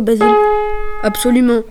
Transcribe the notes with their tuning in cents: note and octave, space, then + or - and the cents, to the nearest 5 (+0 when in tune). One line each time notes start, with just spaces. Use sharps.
G#4 +20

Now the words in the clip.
Basile Absolument.